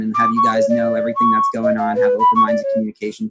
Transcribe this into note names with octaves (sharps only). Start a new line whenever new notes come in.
D6
C#6
C#5
D5
C#6
D#5
F5
B4
B5
C#6
D5
C#5